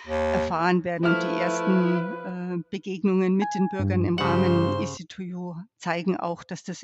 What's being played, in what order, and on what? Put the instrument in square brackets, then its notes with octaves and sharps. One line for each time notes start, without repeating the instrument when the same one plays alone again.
[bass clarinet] D#2
[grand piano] F3 F6 [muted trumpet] A3 [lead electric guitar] E4 [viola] B4
[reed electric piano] G#5
G2
[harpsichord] G2 [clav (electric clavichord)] C#3 F#5 [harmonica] C5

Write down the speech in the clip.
erfahren werden. Und die ersten äh, Begegnungen mit den Bürgern im Rahmen EC2U zeigen auch, dass das